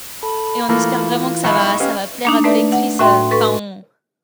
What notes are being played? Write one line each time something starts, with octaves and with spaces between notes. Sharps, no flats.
A4 B5
E3 A3 A#3 F4
B1 E4 D#5 C#6
C#4 G4 B4 F5
A#3 D4 D#4
A3 B4 D5 E5
F#5
A2 F#4 E5 G5 C6
A4 B4 C#6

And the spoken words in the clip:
Et on espère vraiment que ça va, ça va plaire à nos lectrices. Euh, enfin, on,